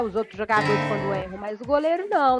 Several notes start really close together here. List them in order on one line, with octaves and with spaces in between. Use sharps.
D3 C4 E4 D#4